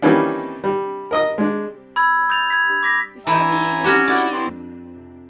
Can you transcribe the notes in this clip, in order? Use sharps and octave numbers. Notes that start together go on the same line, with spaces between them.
D#3 E3 G3 A#3 C#4 D4
G3
A#4 D#5 D#6
G#3 D4
B5 E6 G#6
D#6 G6 A6 F7
G#6 B6
D6 A#6 B6
E3 E5 G#5 A#5
C#4 F#4 G4
E4 F#4 D5
E3 B3 C4